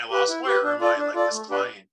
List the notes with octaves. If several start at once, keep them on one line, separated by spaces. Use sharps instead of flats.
G4 B4
E4
G4 B4
D4
F4 A4 D5
D4
F4 A4 D5
A3
D4 G4 B4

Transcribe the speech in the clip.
a lost boy or am I like this client,